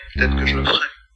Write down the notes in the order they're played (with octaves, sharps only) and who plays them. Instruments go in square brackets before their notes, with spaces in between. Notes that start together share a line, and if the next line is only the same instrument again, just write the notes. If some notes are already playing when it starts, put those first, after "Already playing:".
[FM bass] C#2